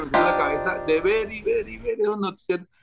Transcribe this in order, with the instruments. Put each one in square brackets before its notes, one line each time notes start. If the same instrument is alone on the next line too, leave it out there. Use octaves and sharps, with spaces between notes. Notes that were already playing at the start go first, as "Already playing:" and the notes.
[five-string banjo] D4 D#4 F4 G4 C5